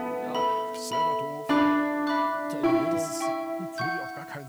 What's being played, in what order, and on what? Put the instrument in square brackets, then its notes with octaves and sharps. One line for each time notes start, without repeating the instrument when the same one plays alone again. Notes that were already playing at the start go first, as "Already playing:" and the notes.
Already playing: [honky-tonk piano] B3 [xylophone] A4 E5 A5
[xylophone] A4 E5 B5
A4 E5 B5
[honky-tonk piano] D4 [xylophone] E5 B5 D6 F#6
[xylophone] E5 B5 D6 F#6
[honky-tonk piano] E4 [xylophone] E5 G5 C#6
[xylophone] E5 G5 C#6
F#5 C#6 G6